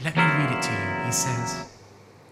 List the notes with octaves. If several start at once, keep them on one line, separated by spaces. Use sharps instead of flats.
E2 C#3 F#3 A#3 E4 F4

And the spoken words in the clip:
Let me read it to you. He says,